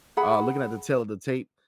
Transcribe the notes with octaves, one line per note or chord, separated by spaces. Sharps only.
G#4 F#5 B5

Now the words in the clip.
Uh, looking at the tail of the tape,